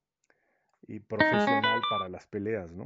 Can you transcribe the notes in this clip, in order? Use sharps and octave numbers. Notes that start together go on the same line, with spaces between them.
D#4
G#3
C#4
B4
D6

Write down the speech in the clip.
y profesional para las peleas, ¿no?